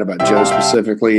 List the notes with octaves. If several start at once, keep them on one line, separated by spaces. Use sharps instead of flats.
C3 G3 C4 E5 G5
F5 A5
E5 G5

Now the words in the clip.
about Joe specifically.